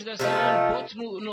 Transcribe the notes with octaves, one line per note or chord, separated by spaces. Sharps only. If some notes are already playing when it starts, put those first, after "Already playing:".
C3 F3 A3 D#4